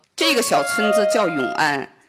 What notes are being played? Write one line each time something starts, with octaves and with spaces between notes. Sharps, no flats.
C#5
F5
D#5
F5